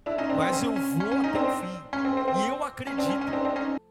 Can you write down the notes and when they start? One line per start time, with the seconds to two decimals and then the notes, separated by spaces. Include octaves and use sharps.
0.06 D4 E4
0.18 C#4 D#4
0.29 C4 D4
0.42 C4
0.53 C#4
0.76 C#4
1.00 C#4
1.12 C#4
1.24 C#4 D#4
1.35 C4 D4
1.93 C#4
2.05 C4
2.17 C4
2.28 C4
2.87 C#4
2.98 C4 D4
3.10 C#4
3.21 C#4
3.27 D#4
3.33 C4 D4
3.45 C4 D4
3.56 C#4 D#4